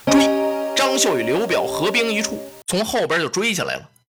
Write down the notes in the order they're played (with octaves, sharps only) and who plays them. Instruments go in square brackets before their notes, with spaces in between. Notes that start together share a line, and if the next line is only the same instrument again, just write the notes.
[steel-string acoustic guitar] C#4 [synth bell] G4 D#5 A#5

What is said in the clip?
追！张绣与刘表合兵一处，从后边就追下来了。